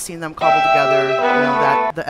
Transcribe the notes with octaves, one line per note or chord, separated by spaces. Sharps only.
E5 G5
G4
B3 B4
A3